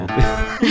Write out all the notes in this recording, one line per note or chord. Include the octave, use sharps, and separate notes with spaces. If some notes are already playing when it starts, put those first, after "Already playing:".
A2
A3
A3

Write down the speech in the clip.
מסורתית?